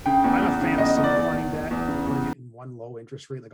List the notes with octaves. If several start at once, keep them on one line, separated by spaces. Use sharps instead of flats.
C#3 G5
E2
E2
C#3
E2 D#5
E2
D5
E2
E2
E2
E2
C#3
E2